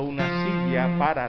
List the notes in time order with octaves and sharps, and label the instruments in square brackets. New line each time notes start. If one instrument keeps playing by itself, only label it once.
[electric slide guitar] F3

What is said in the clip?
una silla para